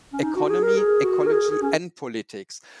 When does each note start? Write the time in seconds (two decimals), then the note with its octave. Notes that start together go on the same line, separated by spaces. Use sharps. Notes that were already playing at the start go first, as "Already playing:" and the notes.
0.13 C#4
0.22 D#4
0.35 F#4
0.50 G#4
0.63 A#4
0.77 G#4
1.04 F#4
1.26 A#4
1.32 G#4
1.50 G#4
1.62 C#4